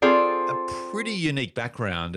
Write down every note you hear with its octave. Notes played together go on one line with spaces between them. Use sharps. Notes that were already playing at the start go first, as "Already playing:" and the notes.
C4 F4 G#4 A4 C5 D5